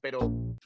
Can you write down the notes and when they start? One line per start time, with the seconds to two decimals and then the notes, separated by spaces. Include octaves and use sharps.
0.21 A#1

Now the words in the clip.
pero...